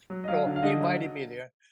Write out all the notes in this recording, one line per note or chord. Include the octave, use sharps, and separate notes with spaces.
F#3
D#5
F#3 F5
D3
F5
D3 D#5
F#3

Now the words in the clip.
So he invited me there.